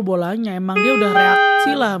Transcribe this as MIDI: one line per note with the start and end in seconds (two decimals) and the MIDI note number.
0.76 1.66 68
0.76 0.99 99
1.14 1.71 79
1.67 1.83 57